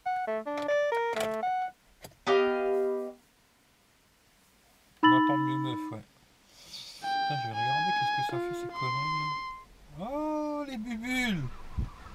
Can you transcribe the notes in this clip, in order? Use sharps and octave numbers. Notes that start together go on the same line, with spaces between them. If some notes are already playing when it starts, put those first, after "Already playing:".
F#5
A3
D4
D5
A#4
A3
F#5
B3 G4 D#5 F5
D#4 B5 E6 A6 F#7
G5
G#5
F4
C6